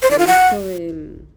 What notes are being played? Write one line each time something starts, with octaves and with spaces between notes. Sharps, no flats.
C5
D5
F4
F#5